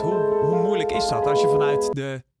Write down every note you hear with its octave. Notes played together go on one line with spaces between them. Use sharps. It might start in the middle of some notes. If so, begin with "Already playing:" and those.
Already playing: G#2 G#3 C4 E4 A4
C5
A4
F4
F4
G#4
B4
B2 B3 E4